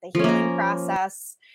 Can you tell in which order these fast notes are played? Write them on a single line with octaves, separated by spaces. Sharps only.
F3 C#4 A#3 A#4